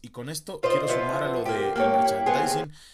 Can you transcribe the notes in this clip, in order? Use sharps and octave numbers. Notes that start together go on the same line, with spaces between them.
F4 C5 D5 D#5
F3 B3 E4 F4
A#3 G4
A#3 G4 C#5
E4
B3 C4 F4 G#4